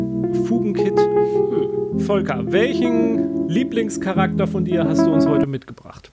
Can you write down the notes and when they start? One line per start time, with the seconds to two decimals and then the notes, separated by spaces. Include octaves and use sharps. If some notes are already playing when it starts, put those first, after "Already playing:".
Already playing: C#2 C3 G3 A#3 E4
0.24 F4
0.79 G#4
0.97 G#4
1.17 G#4
1.35 G4
1.91 F2 E3 G#3 C4
2.47 F4
2.66 E4
2.85 E4
3.03 C#4
4.16 F2 E3 G#3
4.72 E4
4.86 C#4
4.99 E4
5.13 C#4
5.26 E4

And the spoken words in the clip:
Fugenkit. Hm. Volker, welchen Lieblingscharakter von dir hast du uns heute mitgebracht?